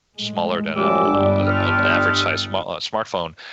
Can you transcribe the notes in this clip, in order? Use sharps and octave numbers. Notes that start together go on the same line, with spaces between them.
A2 G#3
F#2 F3 G3 D6 E6
G1 G3 D4
G#3 A3 F6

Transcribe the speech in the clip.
smaller than a, a an average size sm- uh, smartphone,